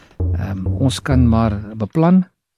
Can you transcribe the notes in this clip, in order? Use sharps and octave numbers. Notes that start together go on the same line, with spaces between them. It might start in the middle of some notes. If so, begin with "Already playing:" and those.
F2
F#2
E2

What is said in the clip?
Ehm um, ons kan maar beplan,